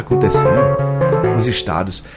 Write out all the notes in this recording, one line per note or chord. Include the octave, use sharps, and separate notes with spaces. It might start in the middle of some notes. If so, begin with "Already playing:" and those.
C#3 F#4
A4
C#3 A4
C5
C#3 C#5
C#3
E3 C5
A4
A2 F#4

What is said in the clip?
acontecendo. Os estados.